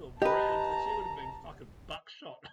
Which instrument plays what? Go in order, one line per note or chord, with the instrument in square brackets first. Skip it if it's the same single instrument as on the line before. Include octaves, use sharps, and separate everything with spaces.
[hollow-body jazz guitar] G4 B4 [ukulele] D#5 [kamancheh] A5 A#5